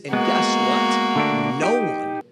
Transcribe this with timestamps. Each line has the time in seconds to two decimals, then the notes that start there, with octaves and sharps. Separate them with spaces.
0.13 G#3 A#3 B3 F#4
1.16 D3 A3 D4
1.62 D#4 G4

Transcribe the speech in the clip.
And guess what? No one